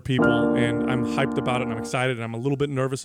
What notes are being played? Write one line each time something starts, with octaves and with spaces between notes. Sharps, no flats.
D#2 D3 F4 D5 F6